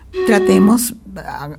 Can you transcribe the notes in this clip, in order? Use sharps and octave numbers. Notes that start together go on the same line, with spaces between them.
F#4